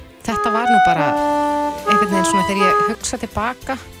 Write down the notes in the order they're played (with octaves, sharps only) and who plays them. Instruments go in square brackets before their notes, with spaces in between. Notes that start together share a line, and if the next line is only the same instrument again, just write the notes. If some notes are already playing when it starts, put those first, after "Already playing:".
[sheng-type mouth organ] G#4
F#5
D4
G#4
E4
B5
G#4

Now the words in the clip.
þetta var nú bara einhvern veginn svona þegar ég hugsa tilbaka